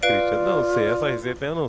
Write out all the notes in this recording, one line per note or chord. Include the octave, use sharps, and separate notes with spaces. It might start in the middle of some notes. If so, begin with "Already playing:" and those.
F4 B4 D5 F5 D7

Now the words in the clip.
Christian? Não sei, essa receita eu não